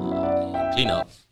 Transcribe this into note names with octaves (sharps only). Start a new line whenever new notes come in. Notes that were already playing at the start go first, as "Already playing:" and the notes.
Already playing: F#2 F#3 B3 E4
E5
D5 F#5
E5 G5
E5 G5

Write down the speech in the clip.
and clean up,